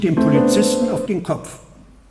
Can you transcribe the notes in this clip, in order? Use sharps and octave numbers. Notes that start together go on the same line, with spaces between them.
A3 C4
B3 D4